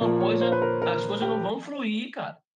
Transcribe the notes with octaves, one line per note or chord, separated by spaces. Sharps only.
A#2 F3 A#3 D5
C#5
C5
B4
A#4
A#4
G4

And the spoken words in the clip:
alguma coisa, as coisas não vão fluir, cara.